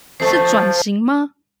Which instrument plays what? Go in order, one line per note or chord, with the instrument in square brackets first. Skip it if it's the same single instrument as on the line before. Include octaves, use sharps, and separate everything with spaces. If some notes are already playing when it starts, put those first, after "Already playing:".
[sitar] F2 A3 [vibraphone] C5 A5
[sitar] F3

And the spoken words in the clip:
是转型吗？